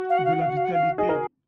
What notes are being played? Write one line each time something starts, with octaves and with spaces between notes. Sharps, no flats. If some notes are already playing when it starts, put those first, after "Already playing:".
Already playing: F#4
F5
F#5
F5
F#5
F5
F#5
F5
F#5
F5
G#4 D#5
A#4